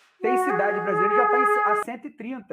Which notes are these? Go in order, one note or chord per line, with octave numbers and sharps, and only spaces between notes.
F#4
F#4
G#4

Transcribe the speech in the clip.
Tem cidade brasileira que já está a 130.